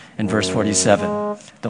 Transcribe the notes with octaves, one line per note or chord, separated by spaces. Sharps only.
F#2
G#3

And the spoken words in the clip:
in verse 47. The